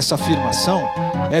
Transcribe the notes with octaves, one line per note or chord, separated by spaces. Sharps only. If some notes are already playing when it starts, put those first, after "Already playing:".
F#2 C5 D#5 G#5 A5
E3
G2 C#3 F3 C#4 F#5 B5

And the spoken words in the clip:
essa afirmação, é